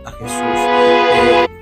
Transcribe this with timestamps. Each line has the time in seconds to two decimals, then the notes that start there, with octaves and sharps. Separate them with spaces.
0.25 B3 F4 G#4
0.63 B4